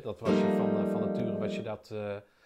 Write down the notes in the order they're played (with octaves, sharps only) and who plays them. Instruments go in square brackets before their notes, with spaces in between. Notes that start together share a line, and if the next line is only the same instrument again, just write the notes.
[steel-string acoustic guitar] F3 G3 A3 A#3 D#4